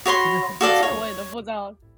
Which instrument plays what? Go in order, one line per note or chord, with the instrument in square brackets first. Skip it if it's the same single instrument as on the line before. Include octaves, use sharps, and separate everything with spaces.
[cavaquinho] F#4 C#5 B5 C6
F#4 A4 D5 F5
C#5